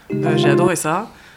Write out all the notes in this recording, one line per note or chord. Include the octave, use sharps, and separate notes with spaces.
C#3 G#3 D#4 G4
F4
F4